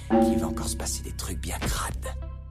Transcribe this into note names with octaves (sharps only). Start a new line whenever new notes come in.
A3 A#3 E4 F4 C#5 G5